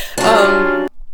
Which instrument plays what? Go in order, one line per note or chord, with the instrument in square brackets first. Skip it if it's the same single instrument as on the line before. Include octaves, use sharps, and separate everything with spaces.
[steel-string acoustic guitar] F#3 D4 [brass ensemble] G3 C#4 F4